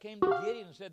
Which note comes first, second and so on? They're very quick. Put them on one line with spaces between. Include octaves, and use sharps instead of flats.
F#4 G4 F5